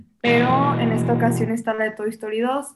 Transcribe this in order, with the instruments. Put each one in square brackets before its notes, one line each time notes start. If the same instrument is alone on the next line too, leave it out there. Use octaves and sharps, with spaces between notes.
[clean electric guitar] B2 E3 F3 G#3 A#3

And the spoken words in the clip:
pero en esta ocasión está la de Toy Story 2.